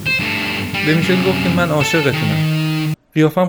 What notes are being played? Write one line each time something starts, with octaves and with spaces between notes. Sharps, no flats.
C5
G2 A3
G3
F#2 C3
A4 A5
D#3